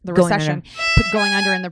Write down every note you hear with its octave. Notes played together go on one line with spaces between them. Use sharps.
E5
G#5